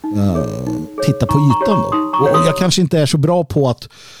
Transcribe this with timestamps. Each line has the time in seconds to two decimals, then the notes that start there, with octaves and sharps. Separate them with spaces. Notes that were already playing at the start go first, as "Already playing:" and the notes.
0.04 D#4
0.35 G#4 C#5
0.67 D#4
0.98 G#4 C#5
1.29 D#4 A#5 C#6
1.50 A#5 C#6
1.61 G4 C#5
1.71 A#5 C#6
1.92 D#4 C6 D#6
2.13 A#5 C#6
2.24 G4 C#5
2.34 C6 D#6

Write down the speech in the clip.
uh, titta på ytan då. Och jag kanske inte är så bra på att